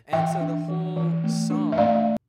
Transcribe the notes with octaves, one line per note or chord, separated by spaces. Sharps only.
E3 E5 G5
D4
E3
E3
A3
D4
E5
A3 D5 F5